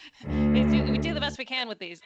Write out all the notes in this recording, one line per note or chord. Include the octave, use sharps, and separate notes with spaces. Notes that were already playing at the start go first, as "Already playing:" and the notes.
D2